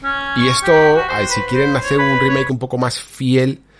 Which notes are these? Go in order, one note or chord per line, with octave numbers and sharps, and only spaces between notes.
C#4
C#6
G4
F#4
C5
B4
C5
C#5
B4
C#5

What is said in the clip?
Y esto, si quieren hacer un remake un poco más fiel